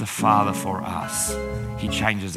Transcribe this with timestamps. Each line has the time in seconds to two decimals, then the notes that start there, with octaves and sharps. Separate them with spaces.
0.18 C3 F3 F#3 G#3 A3 C#4
0.31 C#5 D#5 G#5 B5
1.00 E5 G#5 C6 E6 F#6
1.27 C2 G#3 G#4 C5 C7
1.50 D2 A#2
1.86 D#2 G#3 C#4 E5 C#6 E7